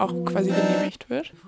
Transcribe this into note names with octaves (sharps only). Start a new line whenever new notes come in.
F3 B3
C4 D4 D#4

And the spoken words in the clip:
auch quasi genehmigt wird?